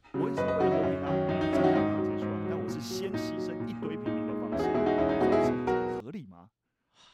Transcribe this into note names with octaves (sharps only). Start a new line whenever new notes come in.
C#3 F#3
F#2 B4 D#5
B4 D#5
C#3 F#3 D#4 F#4
C#4 E4
F#2 C#4
D#3 F#3 C#4
F#2 D#4
D#4
D#3 F#3 C#4 E4
D#4 F#4
G#2 D#4
F#3
G#2
F#3
A#2
F#3
A#2 D#4
F#3
A#2
G#3
A#2 D#4
G#3
E2 C#4 E4
G#4
D#4 F#4
B2 G#3 E4 G#4
D#4 F#4
E2 C#4 E4
D#4
B2 G#3 D#4 F#4
E4 G#4
B2
F#3 F#4 A#4